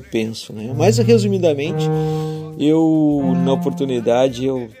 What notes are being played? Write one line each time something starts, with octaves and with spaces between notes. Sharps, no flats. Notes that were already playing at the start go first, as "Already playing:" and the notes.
A#2
D#3
F3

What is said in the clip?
penso, né? Mas resumidamente, eu na oportunidade eu